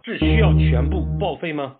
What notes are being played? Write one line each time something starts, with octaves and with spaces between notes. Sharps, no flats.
D2 D#3